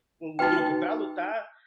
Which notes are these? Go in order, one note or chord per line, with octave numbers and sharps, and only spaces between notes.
D#4 F#4 B4 G5